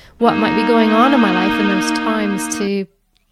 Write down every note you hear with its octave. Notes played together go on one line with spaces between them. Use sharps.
A#3 D#4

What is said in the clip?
what might be going on in my life in those times to,